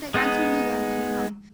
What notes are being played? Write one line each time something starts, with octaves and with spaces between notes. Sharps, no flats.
G#3 B3 D#4